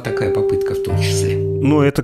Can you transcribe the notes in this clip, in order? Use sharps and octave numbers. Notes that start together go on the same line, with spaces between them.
G4
G2 D#3